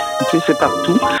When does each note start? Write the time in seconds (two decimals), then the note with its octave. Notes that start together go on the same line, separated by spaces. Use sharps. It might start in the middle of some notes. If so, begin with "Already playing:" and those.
Already playing: D#5 F5 G#5
0.20 C5
0.28 D5
0.60 D#6
0.65 B5 D6
1.02 G#5 C6